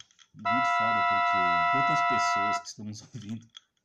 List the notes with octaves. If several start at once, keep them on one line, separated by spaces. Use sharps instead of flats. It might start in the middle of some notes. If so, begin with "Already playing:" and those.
F5 B5 E6